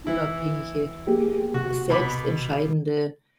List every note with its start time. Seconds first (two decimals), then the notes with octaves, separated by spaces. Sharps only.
0.07 E3 E4
1.07 A#3 G4 G#4
1.54 C3 F#4
1.90 B2 B5 D6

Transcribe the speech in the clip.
unabhängige, selbstentscheidende